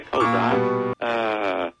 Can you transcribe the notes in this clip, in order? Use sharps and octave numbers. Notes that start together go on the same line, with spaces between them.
D6
A#2 A#3 C#6
B2 G3 B3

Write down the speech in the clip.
causar ah,